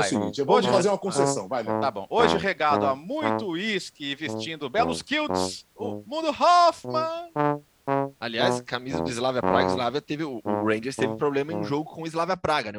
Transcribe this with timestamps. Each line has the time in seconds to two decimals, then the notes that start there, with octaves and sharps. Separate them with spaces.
0.12 G#2
0.63 B2
1.15 C#3
1.67 A2
2.19 E2
2.71 G#2
3.22 A2
4.25 A2
4.78 E2
5.29 F#2
5.81 G#2
6.84 B2
7.36 D3
7.88 C#3
8.39 B2
8.91 E2
9.43 F#2
10.46 G#2
10.98 A2
11.50 G#2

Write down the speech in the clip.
o seguinte: vamos Hoje, fazer uma concessão, vai, Léo. Tá bom. Hoje, regado a muito uísque vestindo belos kilts, o Mundo Hoffman. Aliás, camisa do Slavia Praga, o Slavia teve, o Rangers teve problema em um jogo com o Slavia Praga, né?